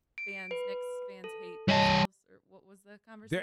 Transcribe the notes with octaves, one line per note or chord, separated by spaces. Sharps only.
D7
B4
A4
G3 C#5 D#5 A5